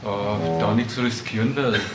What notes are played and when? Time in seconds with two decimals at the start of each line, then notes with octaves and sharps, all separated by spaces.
0.18 C#3
0.25 F#2
0.31 E2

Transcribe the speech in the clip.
da nichts riskieren will.